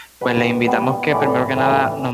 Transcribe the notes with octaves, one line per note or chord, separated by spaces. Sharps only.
B2 G3 B3 B4
B2 G3 B3
A2 E3 G3 D5
A2 E3 G3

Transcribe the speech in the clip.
pues les invitamos que primero que nada nos